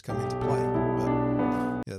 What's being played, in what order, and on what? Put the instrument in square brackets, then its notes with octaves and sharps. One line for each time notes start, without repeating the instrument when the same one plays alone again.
[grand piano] B1 G4
B2 G3 A4
B1 E4
B2 G3 D4
B1 B3